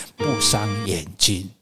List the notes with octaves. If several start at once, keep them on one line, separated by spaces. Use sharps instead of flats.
G#2 A#3 A#4 D6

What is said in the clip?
不伤眼睛。